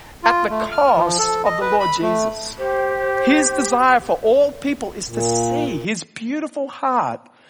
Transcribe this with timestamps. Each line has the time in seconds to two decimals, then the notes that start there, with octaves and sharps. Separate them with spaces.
0.23 F4
0.50 A3
0.72 F6
0.97 F3
1.19 A4
1.45 D#5
1.61 B4
1.80 B5
2.02 A3
2.58 G4 C5
5.08 A#2